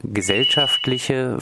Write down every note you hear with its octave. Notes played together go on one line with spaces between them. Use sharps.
C#7
F#7
F7
F#7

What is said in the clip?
gesellschaftliche